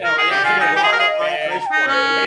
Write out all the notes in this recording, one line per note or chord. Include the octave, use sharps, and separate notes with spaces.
A#4
G#4
G4
F4 G#5
D#4 G#5
G4 G#5
G#4 D#5
A#4
G#4 F5
D#5
F5
D#5
A#5
A#5
G5
D#4 G#5
C#5
C#4 C5
A#4